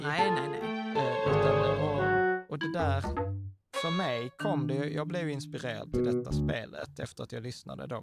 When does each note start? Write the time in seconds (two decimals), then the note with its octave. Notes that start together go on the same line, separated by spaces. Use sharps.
0.18 F4 G#4 A4
0.58 A3 G5
0.95 A4 C5 C#5
1.26 G#1 D3 D4 G#4
1.97 F#3 F#4
2.61 E4
2.79 F#2
3.04 C#2
3.17 G2
3.73 C#5
4.40 D#3 D4
5.94 B2
6.31 D2